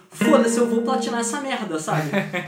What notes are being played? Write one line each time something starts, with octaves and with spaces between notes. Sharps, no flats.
G#3 A#3